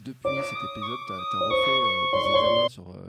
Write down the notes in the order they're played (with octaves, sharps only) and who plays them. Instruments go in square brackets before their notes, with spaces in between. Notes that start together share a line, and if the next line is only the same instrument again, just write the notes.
[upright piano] C#5 [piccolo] D6
[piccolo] D#6
C#6
D6
D6
D#6
[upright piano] C#5
[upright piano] C5 [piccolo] C#6
[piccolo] C#6
[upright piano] C#5 [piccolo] C6
[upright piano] D5 [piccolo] C#6
[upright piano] C#5 [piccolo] C6
[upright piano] D5